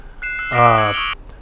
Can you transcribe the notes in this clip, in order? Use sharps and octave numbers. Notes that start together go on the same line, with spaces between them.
F#6 C7 E7
E6 F#6 C7
E6 F6 A#6 B6 D7
F#6 D7
D6 E6 G#6 C#7 F#7
C#6 D#6 F6 D7 F7 G7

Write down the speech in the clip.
uh,